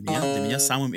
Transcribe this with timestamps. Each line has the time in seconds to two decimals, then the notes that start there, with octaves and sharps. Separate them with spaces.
0.08 D#3
0.15 D#4
0.22 C#3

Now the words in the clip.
меня, для меня самым